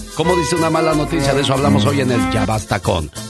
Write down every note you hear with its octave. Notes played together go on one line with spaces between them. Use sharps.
B4
F4
C#3
G#2
C4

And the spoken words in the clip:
¿Cómo dice una mala noticia? De eso hablamos hoy en el Ya Basta con